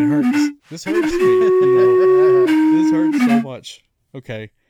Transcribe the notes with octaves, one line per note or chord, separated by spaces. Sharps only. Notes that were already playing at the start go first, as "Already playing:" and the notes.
Already playing: D4
B3
D4
D#4
F4
D#4
F4
F#4
D#4
D4
B3
A#3